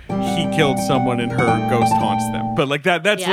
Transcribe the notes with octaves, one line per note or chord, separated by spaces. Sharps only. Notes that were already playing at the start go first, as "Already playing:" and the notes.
A#2 G3 C4 G5
F#5
G5
F#5
G5
F#5
G5
A#4
F#5
A#2 A3 D#4 G5
G5
A5
G5